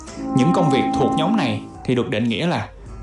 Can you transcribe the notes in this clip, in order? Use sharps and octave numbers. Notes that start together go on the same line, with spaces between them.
A1 C4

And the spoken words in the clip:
Những công việc thuộc nhóm này thì được định nghĩa là